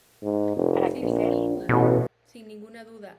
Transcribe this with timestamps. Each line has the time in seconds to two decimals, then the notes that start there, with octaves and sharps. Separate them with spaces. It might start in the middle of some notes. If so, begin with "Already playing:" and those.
0.23 G#2
0.56 F1
1.01 A#1
1.69 A1 B2